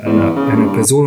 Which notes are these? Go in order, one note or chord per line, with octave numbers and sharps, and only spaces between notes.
E2
C#3
G2